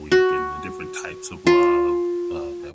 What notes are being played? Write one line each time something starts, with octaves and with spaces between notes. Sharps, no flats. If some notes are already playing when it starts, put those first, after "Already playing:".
F#4
F4